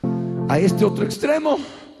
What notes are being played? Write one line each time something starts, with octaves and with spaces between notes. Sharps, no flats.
C3 F3 A3
C3 F3 A3
C3 F3 A3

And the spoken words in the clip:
A este otro extremo,